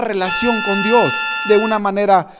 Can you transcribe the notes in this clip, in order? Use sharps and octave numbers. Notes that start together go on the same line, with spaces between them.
A5 F6